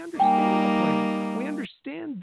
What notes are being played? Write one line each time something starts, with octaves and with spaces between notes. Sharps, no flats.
G3 A#3 D#4 G5 G#5